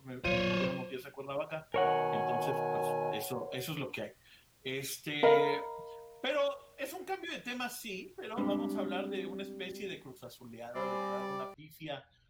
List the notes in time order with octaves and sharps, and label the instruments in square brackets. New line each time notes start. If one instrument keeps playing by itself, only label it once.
[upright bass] A#1 F#3 [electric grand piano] F4 D#7 [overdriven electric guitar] C5 C#5
[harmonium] B2 D#3 G#5 [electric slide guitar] A#4 C#5 F#5
[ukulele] A#4 D#5 F5 B5
[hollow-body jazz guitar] G3 G#3 C4 D4
[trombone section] G3 [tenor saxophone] C4 [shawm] D5 [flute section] G#5 B5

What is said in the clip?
me, me unos días a Cuernavaca, entonces, pues eso, eso es lo que hay. Este, pero es un cambio de tema, sí, pero vamos a hablar de una especie de cruz azuleada, ¿verdad? Una pifia,